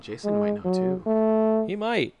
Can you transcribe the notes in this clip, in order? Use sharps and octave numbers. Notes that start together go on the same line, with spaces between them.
G#3
F#3
A3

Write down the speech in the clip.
Jason might know too. he might.